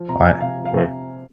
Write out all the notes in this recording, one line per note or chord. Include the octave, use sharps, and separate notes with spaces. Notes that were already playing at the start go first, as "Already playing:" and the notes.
Already playing: F3
C3 A#5
F3 G#5
C3 F5
F3
F5
C3